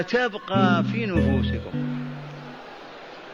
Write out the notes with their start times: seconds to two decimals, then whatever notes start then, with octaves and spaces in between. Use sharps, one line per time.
0.54 B2 G3 G#3 C4
1.15 E2 B2 G#3 B4 C#5 A6
1.73 D3 B3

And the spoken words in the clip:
تبقى في نفوسكم.